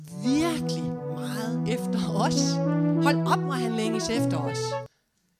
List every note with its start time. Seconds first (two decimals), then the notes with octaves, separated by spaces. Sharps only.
0.09 D3
0.23 B3
0.54 E3
0.99 D3
1.44 E3
1.74 F#3
2.04 E3
2.35 C#4
2.65 D4
2.95 E4
3.25 F#4
3.54 F#4
3.84 E4
3.93 F#4
4.00 E4
4.14 B2 C#4
4.45 A4
4.71 C#5